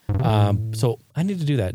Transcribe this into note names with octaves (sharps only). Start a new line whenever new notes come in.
G#2
G2
C3
E3
A2